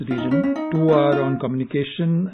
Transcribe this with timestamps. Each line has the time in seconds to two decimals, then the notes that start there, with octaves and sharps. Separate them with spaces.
0.11 F4
0.18 D#4
0.31 C#4
0.43 C#4
0.56 D#4
0.75 D#4
0.88 F4
0.92 D#4
1.12 F4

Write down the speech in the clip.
region. Two are on communication